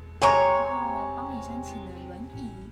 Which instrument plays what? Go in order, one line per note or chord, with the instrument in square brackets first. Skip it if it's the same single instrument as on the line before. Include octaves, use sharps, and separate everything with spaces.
[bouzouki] C3 C#5 A#5 [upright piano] G#5 C#6